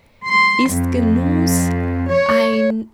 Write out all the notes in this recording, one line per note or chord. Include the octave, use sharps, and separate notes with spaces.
C6
F2
C#5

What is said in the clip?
Ist Genuss ein